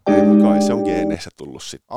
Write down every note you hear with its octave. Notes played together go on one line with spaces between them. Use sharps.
G#3 D4 D#4 G4 D5 G5